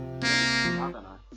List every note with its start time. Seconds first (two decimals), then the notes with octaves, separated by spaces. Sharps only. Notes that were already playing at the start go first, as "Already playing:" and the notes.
Already playing: C3 F3
0.22 A#3 C4
0.65 F3